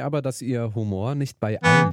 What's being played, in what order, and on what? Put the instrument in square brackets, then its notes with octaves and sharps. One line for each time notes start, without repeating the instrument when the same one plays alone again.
[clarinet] E3 [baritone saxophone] B3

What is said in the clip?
aber, dass ihr Humor nicht bei allen